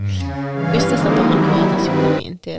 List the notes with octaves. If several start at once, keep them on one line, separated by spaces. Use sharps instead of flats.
C#3
G2 E3 C#4 F5
D3 E3 G#3 A#3 C4 D#4
D#3 F#3 G3 E4
G2 D#3 C4 B4